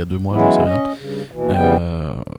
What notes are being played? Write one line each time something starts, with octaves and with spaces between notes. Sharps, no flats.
C#3 E3 F#3 G#3 B3 E4
C#4 D#5
G2 C#3
D#2 B2 E3
D#2 C#3 E3 G3 B3 G5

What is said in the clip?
a deux mois, j'en sais rien. Euh,